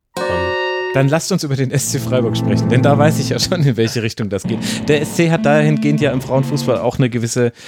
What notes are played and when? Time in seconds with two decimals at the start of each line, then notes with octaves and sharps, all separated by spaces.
0.17 F#4 C5 D5 A#5
1.82 A#1 E3 A3 C4
4.44 A1 B2 F#3 A3
5.38 A3
6.00 D2 B2
6.34 C#3 A#3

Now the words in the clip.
Um, ähm, Dann lasst uns über den SC Freiburg sprechen, denn da weiß ich ja schon, in welche Richtung das geht. Der SC hat dahingehend ja im Frauenfußball auch eine gewisse